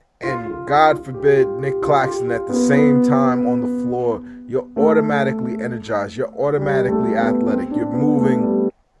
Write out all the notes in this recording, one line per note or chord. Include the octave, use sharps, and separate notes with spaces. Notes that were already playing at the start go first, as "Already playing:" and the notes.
F4
F4
F4
F4
G4
F4
G4
F4
G4
F4
B3
B3
A3
G3
A3
B3
C4
D4
B3
A3
G3